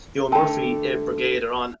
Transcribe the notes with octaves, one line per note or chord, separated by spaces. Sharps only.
D3 A3 A#4 G5 A5